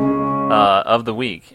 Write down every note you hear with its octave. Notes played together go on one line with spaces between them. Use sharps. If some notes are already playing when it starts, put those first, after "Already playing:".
Already playing: C#3 G#3 C#4